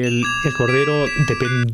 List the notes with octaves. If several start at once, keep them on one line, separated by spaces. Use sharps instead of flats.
E7 F7
D6 G#6 F7
B6 D7
B6 D7 E7
F#6 C7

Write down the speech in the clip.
el, el cordero depende